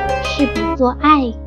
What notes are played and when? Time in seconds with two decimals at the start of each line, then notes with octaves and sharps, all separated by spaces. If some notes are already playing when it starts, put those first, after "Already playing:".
Already playing: G4
0.09 C5
0.25 D#5
0.39 G#4
0.56 E4